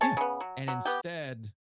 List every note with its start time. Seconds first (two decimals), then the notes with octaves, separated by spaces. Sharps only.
0.01 G#4 C#5 A5
0.17 C#3 B3
0.40 F#3
0.68 F#3
0.85 B3 G4